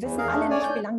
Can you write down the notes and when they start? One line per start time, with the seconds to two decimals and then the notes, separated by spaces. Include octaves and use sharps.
0.02 E2
0.18 G#4 A#4 F5
0.32 A3 D4
0.50 C#5 D5 G#5
0.64 G6